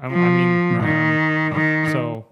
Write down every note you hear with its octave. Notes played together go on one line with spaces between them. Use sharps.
F3
D#3
D#3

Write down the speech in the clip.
I, I mean, Right. um, so